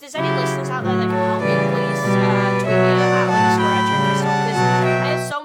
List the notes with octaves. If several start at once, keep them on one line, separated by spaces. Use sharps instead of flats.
C#3 F#3 E4 G4
A2 F#3
A4 C#5
C#3 E3 G3 B4 D5
B4 D5
B2 G3
B4 D5
B2 F#3 C#5 E5
D5 F#5
A2 F#3 F#5 A5
G5 B5
C#3 G3
F#5 A5
B2 F#3 F#5 A5
E5 G5